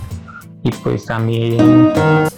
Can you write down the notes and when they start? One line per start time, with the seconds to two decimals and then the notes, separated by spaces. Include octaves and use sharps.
1.59 D#4
1.97 D#3